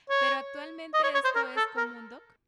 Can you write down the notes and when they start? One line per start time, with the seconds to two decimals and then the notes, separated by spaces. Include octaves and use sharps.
0.10 C#5
0.94 D#5
1.03 C#5
1.14 C#5
1.24 C5
1.35 A#4
1.57 A4
1.76 A#4